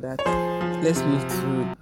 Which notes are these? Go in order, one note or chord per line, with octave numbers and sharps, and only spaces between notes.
C#5
F3 G#4 C5
F3
C3
F#3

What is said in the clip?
that. Let's move to